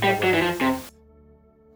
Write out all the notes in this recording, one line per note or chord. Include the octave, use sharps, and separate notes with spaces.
G3
F#3
E3
F3
C3